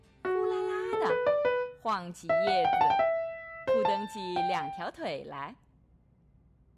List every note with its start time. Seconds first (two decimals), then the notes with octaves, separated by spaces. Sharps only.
0.25 F#4
0.93 A4
1.10 B4
1.27 D5
1.45 B4
2.29 E5
2.47 F#5
2.65 G5
2.73 F#5
2.81 A5
2.90 G5
2.99 E5
3.67 C5
3.85 A5
4.36 G5